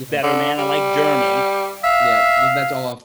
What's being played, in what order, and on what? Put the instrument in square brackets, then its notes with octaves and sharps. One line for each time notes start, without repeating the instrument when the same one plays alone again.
[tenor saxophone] D3
G3
[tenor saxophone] E5 [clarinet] F5